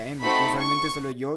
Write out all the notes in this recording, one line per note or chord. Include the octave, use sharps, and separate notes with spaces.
A3 C4 D#4 F#4 A4 B5
C#6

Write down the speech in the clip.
a.m. Usualmente solo yo